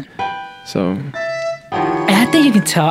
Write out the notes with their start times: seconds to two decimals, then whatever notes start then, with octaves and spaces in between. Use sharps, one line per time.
0.19 B4 G5
1.14 E5 A6
1.72 D#3 F3 B3 E4 G4 C#5 G5